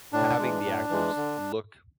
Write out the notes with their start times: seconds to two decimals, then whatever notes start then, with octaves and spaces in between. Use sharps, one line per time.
0.13 A2 D4
0.39 E3 G#3
0.65 A2
0.90 E3 G#3
1.17 D3